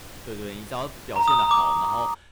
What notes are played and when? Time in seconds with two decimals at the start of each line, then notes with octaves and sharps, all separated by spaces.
1.16 A#5
1.28 D#6
1.39 A#5
1.51 D6